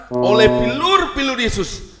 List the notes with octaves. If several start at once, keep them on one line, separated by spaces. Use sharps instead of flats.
B2